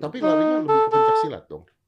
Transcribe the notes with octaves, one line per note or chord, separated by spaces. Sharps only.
D#4
A4
A4